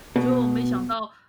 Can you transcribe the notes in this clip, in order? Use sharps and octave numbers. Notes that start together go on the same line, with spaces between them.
B2